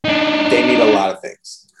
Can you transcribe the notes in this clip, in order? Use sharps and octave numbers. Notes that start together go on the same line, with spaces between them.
D4 D#4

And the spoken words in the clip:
they need a lot of things.